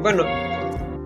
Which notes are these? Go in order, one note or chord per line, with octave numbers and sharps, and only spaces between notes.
F2 C#3 F3 B3 C#5 F5